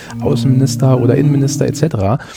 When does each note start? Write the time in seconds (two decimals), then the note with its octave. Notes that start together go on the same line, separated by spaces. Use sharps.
0.10 A#2 A#3
0.22 B3
0.27 A#2 A#3
0.45 D3 D4
0.79 C3 C4
0.91 C4
0.97 C#3 C#4
1.24 D#3 D#4
1.37 D3 D4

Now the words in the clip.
Außenminister oder Innenminister etc.